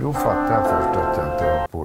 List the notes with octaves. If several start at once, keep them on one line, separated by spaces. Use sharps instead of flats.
B3 C4 D4
C4
B2 F3 A3 E4
C5 F5
C5 G5 A#5 C6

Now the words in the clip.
då fattade jag först att jag inte höll på